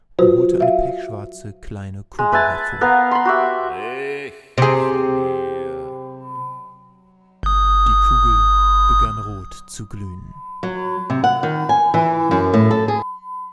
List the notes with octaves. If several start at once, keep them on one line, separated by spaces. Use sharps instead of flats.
F#3 F4 F#4 B4 C5
E5 F5
G#3
B4 E5 G#5 A5
B3 A#4 F5
B5 C6
F#4 G4 E5
C3 G#4
G1 D#6
F#3
C3
F#5
D#3
G#5
E3
F#2
A2
A4
G#4